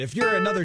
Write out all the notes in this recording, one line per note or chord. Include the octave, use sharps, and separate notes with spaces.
A4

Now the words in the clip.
If you're another